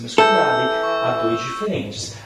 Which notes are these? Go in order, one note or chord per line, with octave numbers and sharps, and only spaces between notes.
E3 A4 E6 G6
C#6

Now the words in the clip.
Mas cuidado, há dois diferentes.